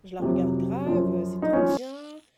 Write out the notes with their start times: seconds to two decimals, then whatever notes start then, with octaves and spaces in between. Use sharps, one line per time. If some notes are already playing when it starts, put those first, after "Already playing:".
0.20 F2 C3 F#3
0.87 F#2 F3
1.42 D#4
1.53 F3 C#4